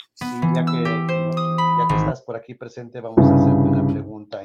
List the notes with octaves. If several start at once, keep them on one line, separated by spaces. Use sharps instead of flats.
B3
E3
E6
G4
C5
D#6
B5
G#1
C2 G2 C#3